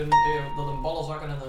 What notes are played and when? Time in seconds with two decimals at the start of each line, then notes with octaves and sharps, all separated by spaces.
0.12 A#5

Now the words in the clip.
een, dat een ballen zakken en dan